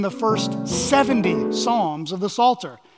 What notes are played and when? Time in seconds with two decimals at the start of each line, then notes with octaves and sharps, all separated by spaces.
0.11 B3 C#4
0.29 C3 D#3 F3 G3 A3 C#4
0.70 C#2 F#2 F3 A#3 C4 B4
0.94 G#4
1.09 G3 D#4
1.24 A3 B3 D4 F#4 G#4 A4